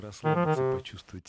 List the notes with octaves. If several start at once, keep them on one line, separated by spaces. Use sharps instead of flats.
D#3
F3
D#3
C3